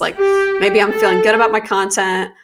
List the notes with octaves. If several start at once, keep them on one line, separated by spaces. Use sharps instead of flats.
G4
A4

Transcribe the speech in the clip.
Like maybe I'm feeling good about my content.